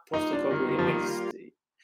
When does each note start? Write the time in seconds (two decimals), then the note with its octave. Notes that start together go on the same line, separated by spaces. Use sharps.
0.14 G3 A#3 D#4 F4
0.33 D4
0.51 D#3
0.69 D#3
0.79 F3
0.87 D#3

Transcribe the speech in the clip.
Postecoglou, you know, he's you